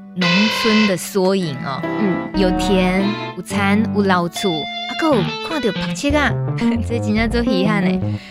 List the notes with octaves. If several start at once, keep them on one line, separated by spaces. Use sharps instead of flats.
B4 C5
E3
G2 C3 E4
D#1 F#3 D#4
B2 E4 F4 A4
G2 D3 G3
F5
D#2
A4
B4
F3
D2
C3
D3
A#3
F2
G#2
E1
A#1
C4
E3
F#3
G#2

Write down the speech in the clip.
农村的缩影哦，嗯，有田，有田，有老厝，阿哥看到拍车啊，这真正做遗憾呢。